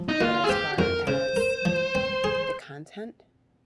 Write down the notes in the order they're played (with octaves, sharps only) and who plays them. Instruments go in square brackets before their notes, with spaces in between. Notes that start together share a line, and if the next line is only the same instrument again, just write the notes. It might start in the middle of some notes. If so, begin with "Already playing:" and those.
Already playing: [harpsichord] F3
[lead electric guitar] D#4
[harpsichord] A#3 [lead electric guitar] F4
[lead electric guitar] G#4
[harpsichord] C4 [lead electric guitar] G4
[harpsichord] F2 [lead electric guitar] A#4
[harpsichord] C#3 [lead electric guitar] C5
[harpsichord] A#4
F3
C4
G#4